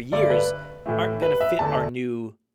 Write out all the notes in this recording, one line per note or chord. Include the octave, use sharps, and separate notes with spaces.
G2 D3 A3 D5
B4
A2 E3 A3
B4
E5
E2 D3 A3 A5